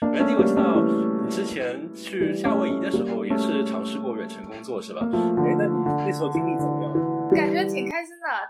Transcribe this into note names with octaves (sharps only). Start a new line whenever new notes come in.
A#3 D4
A3 C#4
G3 A#3
A3 C#4
E3
E3 G3
A3 C#4
A3 C#4
G3 A#3
A3 C#4
A#3
F3 A3
D3 F3
D3
E3
D3
E3
E3 G3